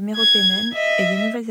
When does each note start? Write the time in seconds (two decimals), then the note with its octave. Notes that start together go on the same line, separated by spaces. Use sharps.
0.16 G#6
0.73 D#5 E5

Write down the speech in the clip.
méropénème et des nouvelles